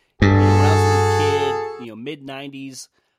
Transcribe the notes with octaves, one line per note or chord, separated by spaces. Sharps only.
G2 F#4 G#4 A4